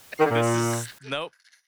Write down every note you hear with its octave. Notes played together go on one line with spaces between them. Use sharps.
D#3
D3
A#2